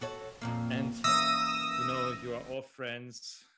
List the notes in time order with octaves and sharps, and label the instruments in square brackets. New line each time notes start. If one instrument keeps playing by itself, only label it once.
[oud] F#4 A4 C#5
F2 A#2 A#3
[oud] E3 A#3 C#4 [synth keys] D#6 E6 A#6